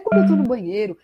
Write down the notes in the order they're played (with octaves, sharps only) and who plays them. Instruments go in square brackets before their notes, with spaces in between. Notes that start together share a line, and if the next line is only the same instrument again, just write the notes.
[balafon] G3